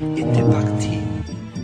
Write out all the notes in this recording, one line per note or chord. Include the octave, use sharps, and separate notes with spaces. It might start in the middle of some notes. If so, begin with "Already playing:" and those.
Already playing: D#3
D#3
A#2
B2
A#2
G#2